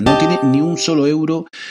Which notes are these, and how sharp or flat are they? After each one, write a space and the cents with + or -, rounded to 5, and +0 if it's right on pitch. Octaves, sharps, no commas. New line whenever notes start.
G4 +0 D#5 +0 A5 +0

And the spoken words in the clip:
No tiene ni un solo euro